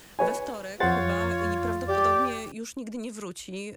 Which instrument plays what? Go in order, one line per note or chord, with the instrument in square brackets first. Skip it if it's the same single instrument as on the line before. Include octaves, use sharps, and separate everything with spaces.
[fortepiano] B4 C#5 G#5
[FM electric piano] F2 A6 [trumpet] F4 [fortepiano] C5 F#5 [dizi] C#5
[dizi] G4 [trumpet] D5